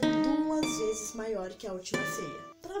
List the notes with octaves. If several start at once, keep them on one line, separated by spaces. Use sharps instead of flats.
D#4
D6
D5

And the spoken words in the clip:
duas vezes maior que a última ceia. Para